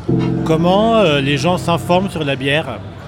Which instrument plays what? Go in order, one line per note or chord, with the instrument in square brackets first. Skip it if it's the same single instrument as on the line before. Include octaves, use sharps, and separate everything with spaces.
[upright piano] C2 C3 F3 A3